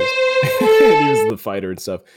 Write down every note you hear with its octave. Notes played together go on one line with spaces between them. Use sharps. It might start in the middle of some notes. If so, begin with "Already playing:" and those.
Already playing: C5
A4